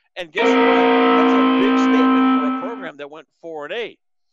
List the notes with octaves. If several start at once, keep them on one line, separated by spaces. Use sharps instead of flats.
C4 A#4